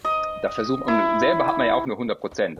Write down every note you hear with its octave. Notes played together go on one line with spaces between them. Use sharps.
D#5
E4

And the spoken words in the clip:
da versucht und selber hat man ja auch nur 100 Prozent.